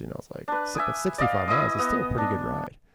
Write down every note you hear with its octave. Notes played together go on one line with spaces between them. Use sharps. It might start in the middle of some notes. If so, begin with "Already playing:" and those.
D4 B4
E5 G#5 D6 D#6
D5 D#5 F5
E4 D#5 D6 D#6
B3 D#6
D4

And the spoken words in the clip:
You know, it's like, but 65 miles is still a pretty good ride.